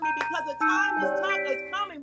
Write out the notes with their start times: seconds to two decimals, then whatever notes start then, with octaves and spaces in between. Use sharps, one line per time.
0.02 A#5 G6 D#7
0.60 D#4 A5 E6 G6 C#7 D#7
0.75 G#5 G6
1.02 G4 C#5 D5 G5
1.29 B6 D7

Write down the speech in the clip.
me because the time is, t- is coming